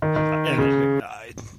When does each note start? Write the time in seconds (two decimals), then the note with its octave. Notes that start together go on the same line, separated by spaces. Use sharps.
0.02 D#3
0.16 D#3
0.58 C#3